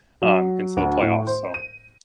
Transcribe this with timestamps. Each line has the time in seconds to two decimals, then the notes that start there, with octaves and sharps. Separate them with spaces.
0.22 F#3
0.77 D2
1.01 A2
1.27 C5
1.54 D#7